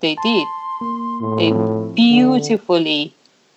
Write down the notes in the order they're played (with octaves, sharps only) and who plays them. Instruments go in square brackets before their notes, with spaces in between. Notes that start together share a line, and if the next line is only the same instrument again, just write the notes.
[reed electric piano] A5 [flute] C6
[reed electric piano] A#3
[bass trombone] A2
[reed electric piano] F3 C4
[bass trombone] D3 [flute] F#5